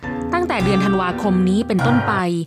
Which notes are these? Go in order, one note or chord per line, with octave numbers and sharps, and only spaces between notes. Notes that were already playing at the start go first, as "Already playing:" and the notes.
E2 C#3 A5
C2 C#3 G4
E2 A#2
F1 G#2 A#4 F5 G5 F6